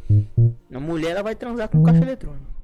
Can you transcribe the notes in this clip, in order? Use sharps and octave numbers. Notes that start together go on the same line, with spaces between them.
G#2
A#2
D#3
E3